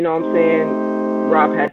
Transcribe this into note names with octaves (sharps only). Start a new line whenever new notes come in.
A3 C4 D#4 G4 C5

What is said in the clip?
know what I'm saying? Rob had